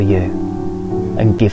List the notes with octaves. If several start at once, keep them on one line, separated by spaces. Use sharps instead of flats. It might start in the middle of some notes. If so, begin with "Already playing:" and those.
Already playing: G2 F#3 F#4 G4
E4
G2
F#3
A2 F#4
F3